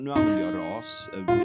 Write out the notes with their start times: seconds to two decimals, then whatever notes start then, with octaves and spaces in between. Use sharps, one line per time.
0.16 D#4
1.28 F4